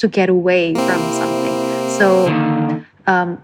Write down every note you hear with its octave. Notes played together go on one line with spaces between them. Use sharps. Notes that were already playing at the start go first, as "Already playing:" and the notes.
C3 A#3 C4 E4
D3 D#3 A#3